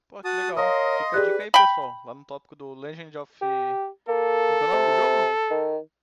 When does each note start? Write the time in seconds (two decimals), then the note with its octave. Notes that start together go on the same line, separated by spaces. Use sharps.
0.25 F#4 A5 D#6
0.57 A#4 C#5 D#5 F5 C6 D#6
1.14 G4 G#4 B4 D5 F#6
1.54 G5 B5
3.42 G4
4.08 A#3 A4
4.73 C3
5.51 D#3